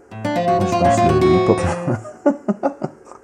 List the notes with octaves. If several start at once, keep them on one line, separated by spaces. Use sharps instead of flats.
A2
D4
F3 F4
F#4
F3 F#4
F4
A2 C#4
F4
A2 F#4
F#4
F3
F3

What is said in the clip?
Moi, je danse le, le hip-hop.